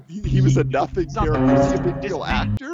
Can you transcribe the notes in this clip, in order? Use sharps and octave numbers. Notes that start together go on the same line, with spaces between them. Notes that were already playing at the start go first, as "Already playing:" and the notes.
C3
C#3
B2
C3
C#3
D3
G#2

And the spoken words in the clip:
He, he was a nothing He's on the character. Is he a big deal name's actor?